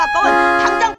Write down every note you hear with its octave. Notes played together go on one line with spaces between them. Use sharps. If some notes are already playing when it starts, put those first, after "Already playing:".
Already playing: G#5
C#4 F4 G#4